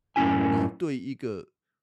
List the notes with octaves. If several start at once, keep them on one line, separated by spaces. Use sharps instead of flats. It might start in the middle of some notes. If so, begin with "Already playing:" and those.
F#2 A2 C#4 E4 G#5